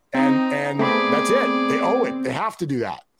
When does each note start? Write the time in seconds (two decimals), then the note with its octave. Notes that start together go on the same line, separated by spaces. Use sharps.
0.15 C4 D#4
0.79 A3 B3 C4 G#4 D5 B5